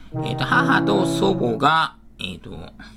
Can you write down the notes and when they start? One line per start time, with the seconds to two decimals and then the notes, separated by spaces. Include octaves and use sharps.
0.14 C3 D#3
0.50 E3 C#4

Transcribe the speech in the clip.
えっ、ー、と、母と祖母が、えっ、ー、と、